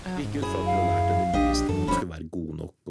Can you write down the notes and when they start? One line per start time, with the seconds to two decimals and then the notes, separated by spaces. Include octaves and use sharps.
0.24 G#2
0.42 F#2 E4 G#4
0.66 F5
1.33 A#1 D4 G4 D#5
1.69 F#2 A4
1.88 D#1 F2 C#4 B5